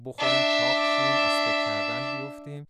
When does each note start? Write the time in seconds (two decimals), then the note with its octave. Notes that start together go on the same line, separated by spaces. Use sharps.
0.18 D4 E5